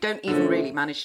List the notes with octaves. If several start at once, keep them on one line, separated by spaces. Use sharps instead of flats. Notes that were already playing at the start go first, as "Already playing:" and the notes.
A#2 D3 F3 A3 C#4 F4